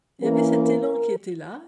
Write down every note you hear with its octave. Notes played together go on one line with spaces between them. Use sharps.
E3 A#3 C#4 A#4
A#4